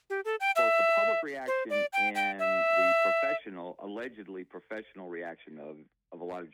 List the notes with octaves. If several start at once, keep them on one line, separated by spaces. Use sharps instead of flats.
G4
A4
G5
E5
C5
D5
G5
G5
E5